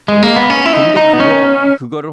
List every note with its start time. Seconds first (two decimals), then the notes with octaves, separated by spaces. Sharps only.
0.08 G#3
0.23 A#3
0.36 B3
0.50 C#4
0.66 E4
0.73 D#4
0.97 D#4
1.13 B3
1.20 C#4